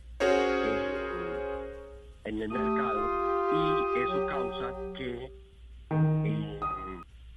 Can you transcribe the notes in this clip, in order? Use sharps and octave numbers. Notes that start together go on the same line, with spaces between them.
C#4 F#4 G#4 A#4 C5 C#5
A3 G4 D#6
F4
F#3
D#3
D#6